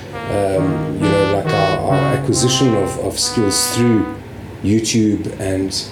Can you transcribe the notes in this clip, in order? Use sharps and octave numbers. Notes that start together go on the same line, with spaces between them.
A#3
D#3 A#3
E3 D4
D#3 F#4
C#3 F#4
C3 C4
B3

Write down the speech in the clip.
um, you know, like our, our acquisition of, of skills through YouTube and